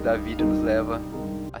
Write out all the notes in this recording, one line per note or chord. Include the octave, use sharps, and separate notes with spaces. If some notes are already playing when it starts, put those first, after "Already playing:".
Already playing: G2 D#3 G#3 D#4
G2 D#3 G#3 D#4
G2 D#3 G#3 D#4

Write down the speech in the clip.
da vida nos levam a